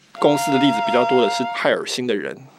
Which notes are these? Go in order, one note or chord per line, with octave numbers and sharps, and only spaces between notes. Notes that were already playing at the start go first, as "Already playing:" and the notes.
F5 A#5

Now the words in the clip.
公司的例子比较多的是海尔新的人，